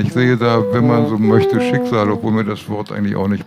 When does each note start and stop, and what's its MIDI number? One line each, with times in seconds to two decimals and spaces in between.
0.10 0.29 52
0.41 0.79 71
0.79 1.06 50
1.24 1.54 67
1.56 1.91 59
2.01 2.20 58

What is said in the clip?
Ich sehe da, wenn man so möchte, Schicksal, obwohl mir das Wort eigentlich auch nicht